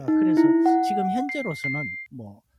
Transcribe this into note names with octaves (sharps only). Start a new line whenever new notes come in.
D#4
E4
F#5
C7
C7